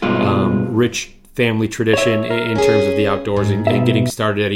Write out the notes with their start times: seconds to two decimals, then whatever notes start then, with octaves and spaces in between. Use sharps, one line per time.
0.02 G2 B2 G#3 F4
1.94 C#5 E5
2.30 A#4
2.55 C#4 G#4
3.37 G#2
3.67 B2 E5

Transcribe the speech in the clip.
um, rich family tradition in, terms of the outdoors and, and, getting started at a